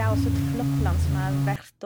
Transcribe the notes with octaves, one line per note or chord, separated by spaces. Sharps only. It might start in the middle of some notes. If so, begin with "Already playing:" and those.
Already playing: G#2
E2 C#4
C#3
C#3
E2
C#3
C#3